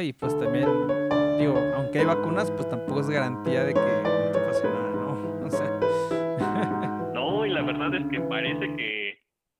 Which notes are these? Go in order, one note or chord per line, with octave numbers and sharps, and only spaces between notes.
D2 A4
C#5
D3
A4
B4
D3
C#5
D2 D5
D2
C#5
D3
G#2 B4
E3
E3
G#2
G#2
E3
G#2 C#5
E3 D5
E3 C#5
C#5
G#2 B4
G#2
E3
G#2 C#5
E3 B4
E3 E4
G#2 F#4
G#2
E3
D2
D2
C#3
E3
D2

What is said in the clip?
Y pues también, digo, aunque hay vacunas, pues tampoco es garantía de que no te pase nada, ¿no? O sea, No, y la verdad es que parece que